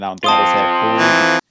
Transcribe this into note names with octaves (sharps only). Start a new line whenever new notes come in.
C4 F4 A5 D#6 G7
E3